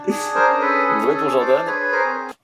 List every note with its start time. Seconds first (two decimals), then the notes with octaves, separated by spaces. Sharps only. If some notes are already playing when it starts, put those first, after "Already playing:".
Already playing: D4
0.10 G#4
0.35 A#4 C5
0.48 C#4
0.62 A4 B4
0.87 G#4 A4
1.15 A4
1.27 D4
1.40 C5 D5
1.66 G#4 B4 C#5
1.92 A#4 C5
2.05 C4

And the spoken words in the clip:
Vrai pour Jordan.